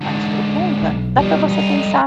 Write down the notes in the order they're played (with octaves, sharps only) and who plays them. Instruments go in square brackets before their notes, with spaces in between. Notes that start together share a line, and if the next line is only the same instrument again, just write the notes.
[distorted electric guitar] G#2 D3
[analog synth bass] B1
[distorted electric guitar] B2 F3 [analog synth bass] G3
[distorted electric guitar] F2 D#4